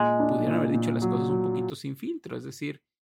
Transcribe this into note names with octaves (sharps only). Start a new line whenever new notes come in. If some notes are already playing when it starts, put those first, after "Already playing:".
Already playing: A#2 G#3
D4
A#2
A#2
F#3
F#3